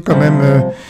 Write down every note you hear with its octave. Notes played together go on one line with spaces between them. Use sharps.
C3 F3 G3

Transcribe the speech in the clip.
quand même